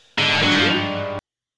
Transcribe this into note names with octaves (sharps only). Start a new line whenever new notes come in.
G#2 D3
G2 F#3
F3